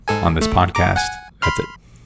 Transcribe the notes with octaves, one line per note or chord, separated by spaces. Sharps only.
G#2 A4 G#5
A3
A#5 D6
F#5 G#5
B5 C6 F6